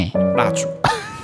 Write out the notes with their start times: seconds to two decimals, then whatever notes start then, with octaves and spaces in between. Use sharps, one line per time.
0.14 F#2 D5
0.35 B4
0.39 E3 C#5